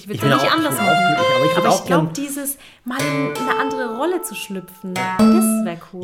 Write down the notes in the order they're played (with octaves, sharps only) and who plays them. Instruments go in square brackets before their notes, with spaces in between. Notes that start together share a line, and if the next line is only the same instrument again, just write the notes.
[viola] E4
F5
C5
[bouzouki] D3
A4
F#3
[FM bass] A3 [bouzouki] E5